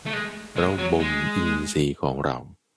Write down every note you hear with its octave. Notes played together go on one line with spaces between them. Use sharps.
A3
G#3
G#3
F#3
G#3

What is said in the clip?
เราบ่มอินทรีย์ของเรา